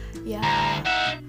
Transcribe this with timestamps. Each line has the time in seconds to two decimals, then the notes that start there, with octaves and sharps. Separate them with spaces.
0.43 D2 A#5
0.85 D#4 E5 F#5